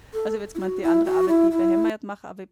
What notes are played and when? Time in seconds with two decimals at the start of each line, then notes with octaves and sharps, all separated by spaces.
0.14 A4
0.55 E4
0.59 F#4
0.83 E4
1.05 F#4
1.28 E4
1.51 E4